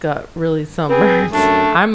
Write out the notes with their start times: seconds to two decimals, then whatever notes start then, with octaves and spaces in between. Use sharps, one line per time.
0.90 C4 G#4 B4
1.34 F#2 A3 D4